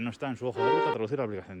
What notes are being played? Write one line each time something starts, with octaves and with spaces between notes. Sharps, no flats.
G3 D4 G4 A#4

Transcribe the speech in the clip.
no está en su hoja de ruta traducir la aplicación.